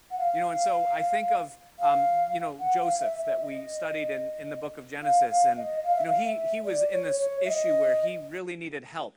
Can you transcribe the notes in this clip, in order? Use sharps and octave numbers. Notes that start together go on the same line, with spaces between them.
F#5
F5
F5
F#5
F5
E5
E5
D#5
F5
F5
D#5
F5
E5
F5
E5
D5
C#5
C#5
E5
D#5